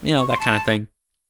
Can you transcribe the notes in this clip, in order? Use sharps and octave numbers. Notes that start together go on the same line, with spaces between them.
C#6
C6
A5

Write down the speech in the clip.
You know that kind of thing.